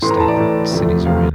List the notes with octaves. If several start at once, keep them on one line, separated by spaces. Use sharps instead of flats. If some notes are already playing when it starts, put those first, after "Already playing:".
A2 E3 A3 C6
A#5
A5
D5
A2 E3 A3
D2 C3 F3 A3
C3 F3 A3 F5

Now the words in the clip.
state that cities are in.